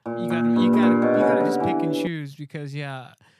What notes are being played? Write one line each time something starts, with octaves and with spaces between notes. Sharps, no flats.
A#2
A#2
G2
G2
A#2
B2
D3
C#3
D3
D3
E3